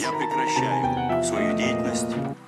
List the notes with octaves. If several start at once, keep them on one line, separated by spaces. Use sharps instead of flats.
D#3 B5
A#5
A5
D#3 A#5
A#5
C3 A5
G#5
E2 G5
F#5
F3 E5
A3 D#5
A#2 D#5
A#2
C#3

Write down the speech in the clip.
Я прекращаю свою деятельность